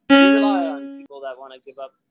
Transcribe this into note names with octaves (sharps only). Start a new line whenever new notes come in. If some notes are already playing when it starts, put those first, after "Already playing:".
C#4